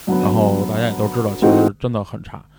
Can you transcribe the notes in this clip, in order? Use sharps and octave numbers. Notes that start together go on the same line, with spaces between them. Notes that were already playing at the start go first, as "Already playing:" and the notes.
F#2 D3 F#3 B3
E3 A3 C4 D#4 F#4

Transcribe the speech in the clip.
然后大家也都知道，其实真的很差。